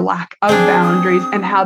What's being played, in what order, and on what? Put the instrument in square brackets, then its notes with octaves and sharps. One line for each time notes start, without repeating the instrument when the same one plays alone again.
[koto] C4 D4 [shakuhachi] G#4
[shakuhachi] D#6